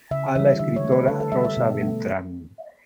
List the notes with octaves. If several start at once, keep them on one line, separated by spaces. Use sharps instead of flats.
C#3 E5
E3 G3 E5
D3 E5
C#5
A3
B4
D3 A4
A4
G3 E5
E5
B2
A3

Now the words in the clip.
a la escritora Rosa Beltrán.